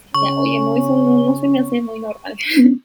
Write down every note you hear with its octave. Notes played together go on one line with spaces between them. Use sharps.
C#3 C#4 C#6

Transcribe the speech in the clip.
se decía, oye, no, eso no, no se me hace muy normal.